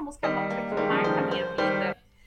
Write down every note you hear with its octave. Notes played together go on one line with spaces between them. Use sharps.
D#3 G3 D#5
A#3
G#3
D#3 G3 A#3
C#3 F3
D#3 C5
C#3
C5
D#3 G3 C5